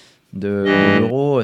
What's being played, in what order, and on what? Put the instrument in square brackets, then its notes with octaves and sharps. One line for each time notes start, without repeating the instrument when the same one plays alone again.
[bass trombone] G2 [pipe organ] E3 D#5